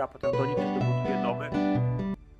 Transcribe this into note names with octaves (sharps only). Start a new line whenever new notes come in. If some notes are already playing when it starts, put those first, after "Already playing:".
C#5
B2 B4
G3 B3 D4 C#5
B2 E5
G3 B3 D4
B2
G3 B3 D4
B2
G3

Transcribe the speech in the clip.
a potem do nich ktoś dobuduje domy,